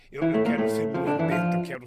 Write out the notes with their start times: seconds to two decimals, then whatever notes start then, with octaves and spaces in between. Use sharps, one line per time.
0.21 E3 E4
0.34 A2 A3
0.46 A#2 A#3
0.58 A2 A3
0.94 F2 F3
1.07 D3 D4
1.19 E3 E4
1.31 F3 F4